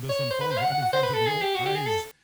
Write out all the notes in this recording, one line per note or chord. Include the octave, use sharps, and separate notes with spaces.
C#5
C5
B4
C5
F5
F#5
F#5
F#5
C5
B4
A4
G#4
G4
F#4
G4
G#4
A4